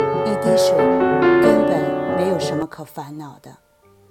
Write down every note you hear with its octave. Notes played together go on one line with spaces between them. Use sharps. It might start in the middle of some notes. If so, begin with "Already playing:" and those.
Already playing: F#2 C#3 A4
F#3
F#3
F2 A4
F#4
D3
F4
F#3 D4
F#3
F#2
D3